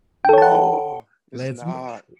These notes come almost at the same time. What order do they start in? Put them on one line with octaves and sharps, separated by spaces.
G5 A4 C#5 A5 F#5